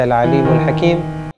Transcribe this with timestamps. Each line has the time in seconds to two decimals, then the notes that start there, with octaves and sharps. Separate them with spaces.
0.24 E3
0.45 D#3